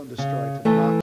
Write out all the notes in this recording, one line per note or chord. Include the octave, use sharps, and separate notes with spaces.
C#3
E3 A3